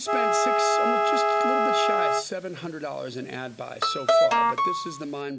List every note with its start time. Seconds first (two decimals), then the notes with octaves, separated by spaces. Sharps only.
0.07 G#4 E5
3.82 E6
4.09 E5
4.31 A#3
4.58 C#6